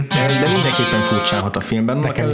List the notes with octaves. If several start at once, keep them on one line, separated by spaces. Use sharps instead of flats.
G3
G3
G3
F3
D#3
F3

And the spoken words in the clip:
De, de mindenképpen furcsán hat a filmben, annak Nekem is.